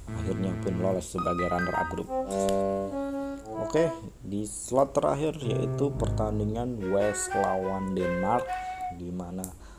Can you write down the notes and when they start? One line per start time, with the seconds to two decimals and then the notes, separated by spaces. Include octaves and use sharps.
0.08 A2
1.18 D#6
1.39 B6
1.59 G6
1.74 A#5
2.07 C4
2.22 G2
2.90 C#4
3.11 C#4
3.39 A2
3.54 E4
3.73 E4
5.41 C3
5.92 G#1
6.81 A#4
6.99 F#4
7.29 G5
7.62 B4
7.99 C5
8.47 F#5